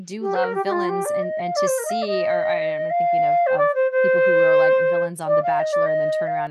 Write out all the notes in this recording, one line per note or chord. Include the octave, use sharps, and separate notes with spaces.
G4
C5
A#4
G4
G4
F4
G4
D5
D#5
F5
D5
C5
A#4
D#5
F5
D5
D#5
F5
C5
D5
C5
C5
D5
F5
D#5
D5
D#5
F5